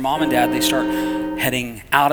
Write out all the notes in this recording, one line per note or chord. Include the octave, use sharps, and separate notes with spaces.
A2 C3 F#3 D#4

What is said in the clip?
mom and dad, they start heading out